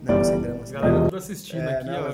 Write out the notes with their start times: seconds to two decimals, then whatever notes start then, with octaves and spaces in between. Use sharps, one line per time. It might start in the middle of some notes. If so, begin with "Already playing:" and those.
0.09 G1 G2 E3 G3 D5
0.82 E1 E2 C3 F3 D#5